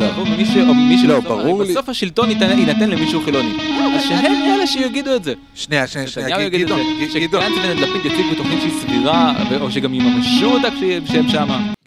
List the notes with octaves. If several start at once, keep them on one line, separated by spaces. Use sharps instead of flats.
G#3
A3
B3
A3
B3
A3
D#4
D#4
D#4
C#4
D#4
F#4
E4
F#4
F#4
E4
D#4
C#4
D#4
C#4
B3
G#3
B3
B3
C#4
B3
G#3
G#3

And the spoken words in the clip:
לבוא לא, ממי ש... לא, שבסוף, ברור לי- בסוף השלטון יינתן למישהו חילוני. לא, אבל... אז את- שהם אלה שיגידו את זה. שנייה, שנייה, שנייה, גדעון, שגנץ ולפיד יציגו תוכנית שהיא סבירה, או שגם יממשו אותה כשהם שמה.